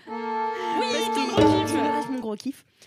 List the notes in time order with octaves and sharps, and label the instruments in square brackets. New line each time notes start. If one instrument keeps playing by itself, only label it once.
[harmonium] A#3 A4
[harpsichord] G#2 D4